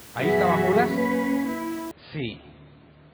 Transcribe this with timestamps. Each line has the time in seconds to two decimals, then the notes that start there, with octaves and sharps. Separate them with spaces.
0.19 F#2 B2 E3 F#4 G#4 E5
0.89 A#3 C#4 B4
1.47 E4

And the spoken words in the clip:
¿Ahí estaba Judas? Sí.